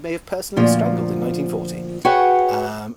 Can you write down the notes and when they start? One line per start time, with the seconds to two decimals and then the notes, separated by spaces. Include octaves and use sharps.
0.56 D2 A#2 F3
2.05 F#4 G#4 B4 C#5 F#5 G5